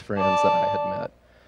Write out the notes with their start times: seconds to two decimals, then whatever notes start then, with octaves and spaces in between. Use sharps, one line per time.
0.17 D5 A5